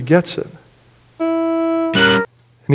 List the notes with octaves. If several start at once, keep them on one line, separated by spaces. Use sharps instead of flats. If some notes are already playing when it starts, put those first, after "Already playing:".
E4
G3 C#4 A#4 F#6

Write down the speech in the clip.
gets it. And